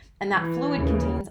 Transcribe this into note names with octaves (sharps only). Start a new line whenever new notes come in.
E3
D#2 C#3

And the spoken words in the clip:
And that fluid contains